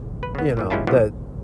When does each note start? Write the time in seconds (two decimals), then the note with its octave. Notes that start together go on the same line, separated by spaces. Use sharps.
0.23 B4
0.35 C#3 B3
0.57 A#2 E3 G3
0.70 G3 G#3 C#4 E4 F4 A5
0.87 A#2 C#3 E3 F3 G3 B3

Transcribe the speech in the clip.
you know that